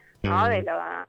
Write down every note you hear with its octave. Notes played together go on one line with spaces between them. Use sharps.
G2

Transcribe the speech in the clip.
¿no? De lo,